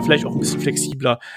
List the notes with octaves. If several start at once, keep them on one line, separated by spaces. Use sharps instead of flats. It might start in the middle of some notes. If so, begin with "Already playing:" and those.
Already playing: C2 A#2 F3 A#5
D2 D3 F3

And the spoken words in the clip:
vielleicht auch ein bisschen flexibler,